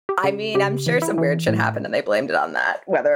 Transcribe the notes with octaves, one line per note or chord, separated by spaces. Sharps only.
G4
C#3
C#3 G4
E3
E4
E3
A2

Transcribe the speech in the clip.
I mean, I'm sure some weird shit happened and they blamed it on that, whether